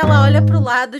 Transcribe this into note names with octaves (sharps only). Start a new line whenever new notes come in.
F2 G#2